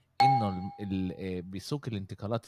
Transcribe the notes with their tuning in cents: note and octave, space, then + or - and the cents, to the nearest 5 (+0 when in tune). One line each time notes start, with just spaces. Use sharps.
G5 +40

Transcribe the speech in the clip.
إنه بسوق الانتقالات